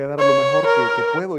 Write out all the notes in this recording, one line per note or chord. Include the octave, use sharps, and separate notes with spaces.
C#5
A#4